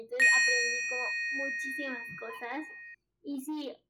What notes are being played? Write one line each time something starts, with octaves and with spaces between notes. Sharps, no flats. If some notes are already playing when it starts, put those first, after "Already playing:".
A#6 D#7